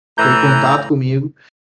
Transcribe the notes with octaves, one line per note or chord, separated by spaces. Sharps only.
A2 E3 A#5 E6 G6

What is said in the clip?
ter contato comigo,